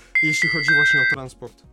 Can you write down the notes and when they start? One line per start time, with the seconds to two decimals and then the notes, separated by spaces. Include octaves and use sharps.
0.15 C7
0.42 B6
0.68 G6